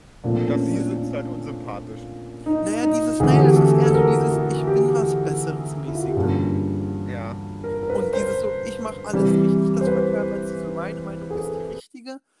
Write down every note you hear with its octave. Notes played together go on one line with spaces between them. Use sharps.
A#2 F3 A3 C4 D4
C#4
D4
D4
D#4
D#4
D2 C3 E3 A3 G#4
F#4
G4
G#4
A4
A4
A#4
F#4
G4
E4
F4
F#4
G4
G2 D3 F3 A#3 C#4 G#4
A#4
A#4
B4
C5
C3 E3 G3
C5
B4
G#4
A4